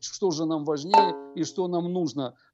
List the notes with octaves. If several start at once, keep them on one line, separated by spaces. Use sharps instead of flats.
C#3 A5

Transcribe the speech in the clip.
что же нам важнее и что нам нужно.